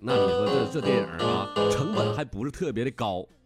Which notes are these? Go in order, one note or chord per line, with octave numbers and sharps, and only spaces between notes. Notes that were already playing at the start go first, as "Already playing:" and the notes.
B2 G3 B3
B3
E2 C#3 F#3 C4
G2 E3 G3
A#2 F3 G#3 D4
G#2 E3 G#3 D4
A2 F3 G#3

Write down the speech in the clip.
那你说这这电影啊，成本还不是特别的高，